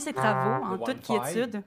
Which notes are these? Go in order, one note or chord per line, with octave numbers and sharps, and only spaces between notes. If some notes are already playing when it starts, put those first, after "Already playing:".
C3